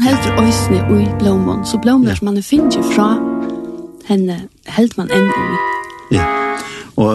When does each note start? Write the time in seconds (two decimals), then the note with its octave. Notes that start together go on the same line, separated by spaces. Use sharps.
0.13 G1 C#2 A#3 B3 D4 A#4
2.56 A#3 C#4 E4 F4 D#5
5.09 B4
5.28 F4 G4 D#5 B5
6.15 A3 A#3 C#4 E4 F#4 G#4